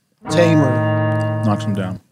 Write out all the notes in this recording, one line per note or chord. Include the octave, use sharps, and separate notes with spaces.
A2 D#3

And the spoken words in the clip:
tamer. Knocks them down.